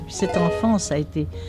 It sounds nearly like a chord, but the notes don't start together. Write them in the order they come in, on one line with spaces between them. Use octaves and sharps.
A5 B4 F5 D#5 G#4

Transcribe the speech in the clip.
Et puis cette enfance a été